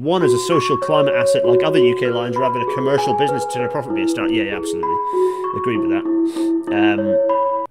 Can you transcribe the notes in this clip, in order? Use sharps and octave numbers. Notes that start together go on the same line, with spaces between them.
F#4
C#6
C#5
C#5
F#4
F#4
B4
B5
G#4
G#5
B4
B4
E4
E4
G#4
B5
F#4
C#6
E4
E4
E4
E4
C#5
B5